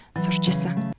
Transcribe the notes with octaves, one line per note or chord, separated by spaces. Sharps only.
E3 F#3
C#3
A3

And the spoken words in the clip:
сурч исэн.